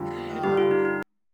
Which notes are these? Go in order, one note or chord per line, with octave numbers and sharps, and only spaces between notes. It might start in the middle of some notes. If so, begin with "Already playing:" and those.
Already playing: F2 D3 G3 F4
G2 D3 G3 G4
F4
D#4
D#4